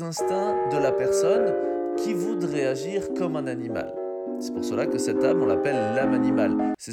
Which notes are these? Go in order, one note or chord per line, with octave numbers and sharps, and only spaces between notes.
F#4 A#4 D#5 G#5
F#4 A#4 D#5 G#5
G4 A#4 D5
G4 A#4 D5
D4 F4 G#4 C5 F5
D4 F4 G#4 C5 F5
D4 F4 A4
D4 F4 A4
D#4 G4 A#4 C#5 E5
D#4 G4 A#4 C#5 E5
C4 E4 G#4
C4 E4 G#4
F#4 A#4 C#5 E5 G5
F#4 A#4 C#5 E5 G5
B3 D4 F4 A#4
B3 D4 F4 A#4
C4 D#4 G4 C5
C4 D#4 G4 C5
G#4 C5 D#5 G5
G#4 C5 D#5 G5
A3 C4 D#4 G#4
A3 C4 D#4 G#4
D#5 F#5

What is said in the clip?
instincts de la personne qui voudrait agir comme un animal. C'est pour cela que cette âme, on l'appelle l'âme animale. C'est